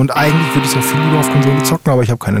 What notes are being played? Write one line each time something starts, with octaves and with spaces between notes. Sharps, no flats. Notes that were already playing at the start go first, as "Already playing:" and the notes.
C3 A#4